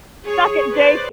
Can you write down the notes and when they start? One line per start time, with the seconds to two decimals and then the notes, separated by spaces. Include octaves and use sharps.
0.23 G#4 C#5
0.73 B4 C5 D5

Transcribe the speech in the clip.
suck it, Jake.